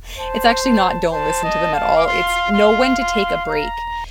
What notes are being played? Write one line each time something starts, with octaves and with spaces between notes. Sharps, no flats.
C5 A5
A5
C5 A5
D#5
F5
D6
C6
C6
C6
A#5